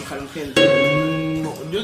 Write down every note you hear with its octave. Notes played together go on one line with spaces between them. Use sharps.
C#5